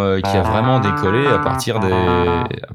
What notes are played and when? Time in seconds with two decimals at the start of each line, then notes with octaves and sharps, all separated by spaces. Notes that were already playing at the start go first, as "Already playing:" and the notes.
0.24 G2
0.45 A2
0.64 C3
0.85 D3
1.05 E3
1.26 D3
1.46 C3
1.77 A2
1.92 A2
2.07 B2
2.27 B2